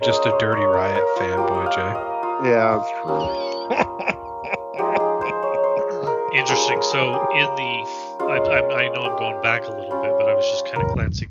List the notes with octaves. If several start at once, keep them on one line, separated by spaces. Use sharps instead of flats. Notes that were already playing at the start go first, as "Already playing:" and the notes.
Already playing: G#3 C#4 F4 A#4 C5
D#5
C5
C#5
C#5
A#4
A#4
F4
G3 A#3 F4 G4
D#5
F5
D#5
F4
G3 A#3 C#4
F3 G#3 D#4 G4
G#4
C5
C#5
C5
A#4
G4
G3 C#4 F4 G#4
A#4
G#4
G4
G#3 C#4 F4
G4
G3 C#4 F4
A#4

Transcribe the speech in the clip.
just a Dirty Riot fanboy, Jay. yeah, that's true. Interesting. So in the I'm, I'm, I know I'm going back a little bit, but I was just kind of glancing